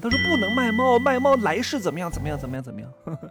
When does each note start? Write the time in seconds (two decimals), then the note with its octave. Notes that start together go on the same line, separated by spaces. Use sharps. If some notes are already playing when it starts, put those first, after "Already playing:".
0.11 F#2 B6 G7
2.13 F#1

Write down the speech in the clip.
他说不能卖猫，卖猫来世怎么样怎么样怎么样怎么样，